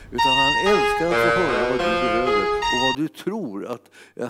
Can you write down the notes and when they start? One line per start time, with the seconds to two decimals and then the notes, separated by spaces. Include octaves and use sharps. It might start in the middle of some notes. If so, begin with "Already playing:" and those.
0.18 A#5
0.66 G#4
1.10 A#2
1.48 B2
1.79 F3
2.26 G#4
2.62 A#5